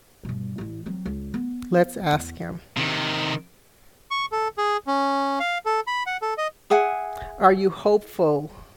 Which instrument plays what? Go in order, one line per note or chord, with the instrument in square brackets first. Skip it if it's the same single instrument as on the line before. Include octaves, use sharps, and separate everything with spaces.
[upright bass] G2 B2
A1 E4
F#3 C4
C#2
B3
E2
[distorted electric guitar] C3 D#3
[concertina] C#6
A4
G#4
C#4
F5
A4
B5
F#5
A4
D#5
[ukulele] G#4 E5 F#5 G#5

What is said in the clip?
Let's ask Him. Are you hopeful